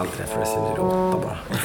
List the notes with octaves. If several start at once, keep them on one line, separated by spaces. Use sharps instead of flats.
A2
F#3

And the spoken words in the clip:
inte det för Resident Evil 8 bara.